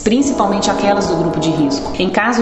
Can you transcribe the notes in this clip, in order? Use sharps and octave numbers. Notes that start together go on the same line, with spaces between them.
A1 F#2 A#2 G#3 D4 E4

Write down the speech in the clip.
principalmente aquelas do grupo de risco. Em caso